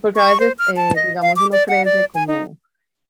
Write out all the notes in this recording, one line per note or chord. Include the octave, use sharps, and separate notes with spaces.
C#6
C5
F6
A5
D#5
F5
D6
D5
F#5
D5
G#5
D#4